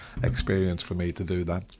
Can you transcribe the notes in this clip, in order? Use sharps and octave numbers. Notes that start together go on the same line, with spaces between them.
B2
A#3
B3